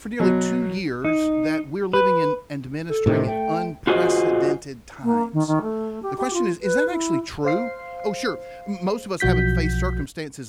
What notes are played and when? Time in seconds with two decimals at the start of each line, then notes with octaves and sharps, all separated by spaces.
0.19 B2 F#3
1.04 D#4
1.93 B4
2.89 A4
3.06 A2 C3 D#3
3.27 A3 G5
3.87 F4 F#4 G#4 C5 D#5
5.03 A#3
5.33 D#3
5.48 D#3
5.62 A3
6.03 G4
6.18 G4
6.34 F4
6.61 B4
6.91 E4
7.45 C5 F5 C7
9.20 B1 F3 F#4 G6 B6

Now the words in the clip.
for nearly two years that we're living in and ministering in unprecedented times. The question is, is that actually true? Oh, sure. Most of us haven't faced circumstances